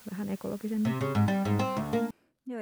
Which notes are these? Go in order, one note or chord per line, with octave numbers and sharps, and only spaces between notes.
C3
C#3
G#2
G3
G#2
C4
D2
A#3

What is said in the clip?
vähän ekologisemmin. Joo,